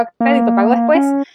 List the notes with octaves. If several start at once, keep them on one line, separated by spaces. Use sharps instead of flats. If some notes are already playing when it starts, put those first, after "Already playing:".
A#3
C#4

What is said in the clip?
a crédito, pago después,